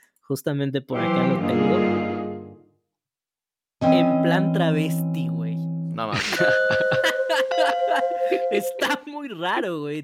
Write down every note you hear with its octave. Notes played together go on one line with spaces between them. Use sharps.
E3 F#3 G4 C5
G2 D3 A#3 D#4 F4 G#4
E3 C4 C#4 D#5
C5 D#5 F#6
F5